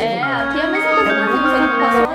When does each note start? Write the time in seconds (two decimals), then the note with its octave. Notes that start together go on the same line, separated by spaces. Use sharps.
0.23 C#4 F6
0.40 G#6
0.57 D#4 G#6
0.75 C#7
0.92 C#4 D#6
1.10 G6
1.27 C4 C#6
1.45 F6
1.62 A#3 G6
1.80 A#6